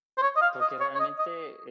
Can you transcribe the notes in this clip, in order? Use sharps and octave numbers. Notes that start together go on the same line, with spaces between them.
C5
C#5
D#5
F5
D#5
C#5
C#5
D#5
D#5